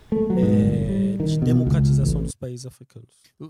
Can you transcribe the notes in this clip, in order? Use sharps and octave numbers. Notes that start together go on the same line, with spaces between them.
A3
F#3
G#2
G1
G3
D#3
B2
C#2
A1